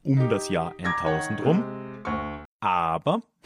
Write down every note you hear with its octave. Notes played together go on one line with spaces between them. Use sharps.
D#4 G4
A#5 D6 G#6 A#6
D#3 C#5 F#5
C3 G#3
D2 C#6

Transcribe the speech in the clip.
um das Jahr 1000 rum, aber,